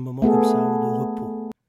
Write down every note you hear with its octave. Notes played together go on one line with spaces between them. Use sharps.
A3 B3 G#4 A4